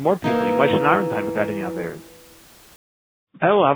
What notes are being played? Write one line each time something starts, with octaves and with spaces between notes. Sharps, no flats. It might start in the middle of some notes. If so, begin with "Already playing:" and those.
E3 A#3 D#4